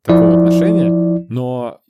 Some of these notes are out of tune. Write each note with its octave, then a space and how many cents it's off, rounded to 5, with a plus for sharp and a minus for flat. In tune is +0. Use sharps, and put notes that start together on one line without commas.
F3 +0 E4 -10 D5 +0